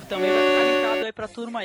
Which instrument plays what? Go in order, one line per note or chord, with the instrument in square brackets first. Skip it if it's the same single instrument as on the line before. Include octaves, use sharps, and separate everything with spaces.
[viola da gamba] D4 F#4 C#5